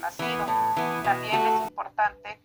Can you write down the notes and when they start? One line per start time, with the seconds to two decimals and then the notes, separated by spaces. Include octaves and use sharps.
0.19 E3 B3
0.48 A2
0.77 E3 B3
1.04 B2
1.32 A3 F#4 A4